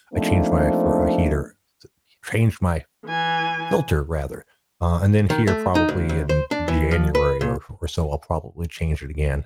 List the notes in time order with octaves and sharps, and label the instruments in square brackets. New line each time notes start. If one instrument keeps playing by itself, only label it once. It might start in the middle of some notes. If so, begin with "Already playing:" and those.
[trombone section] F3 A3 A#3 C4 D4 D#4
[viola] E3 G#5
[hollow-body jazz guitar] D#3
A3
D#4
D2
D2
C5
D4
E3
F3
B4
A#2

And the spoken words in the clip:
I changed my for a heater, changed my filter rather. Uh, and then here, probably in January or, or so, I'll probably change it again,